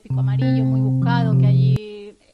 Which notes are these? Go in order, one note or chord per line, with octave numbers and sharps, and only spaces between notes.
C3
C4
C3
F3
C3